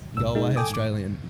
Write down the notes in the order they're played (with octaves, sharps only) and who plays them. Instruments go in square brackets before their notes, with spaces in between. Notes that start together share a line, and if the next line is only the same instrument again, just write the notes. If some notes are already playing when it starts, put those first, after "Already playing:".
[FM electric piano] C2 G#2 E6
G#3 D#4
A4 G5 G#5 D6 D#6
G#2 D6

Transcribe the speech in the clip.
go away, Australian.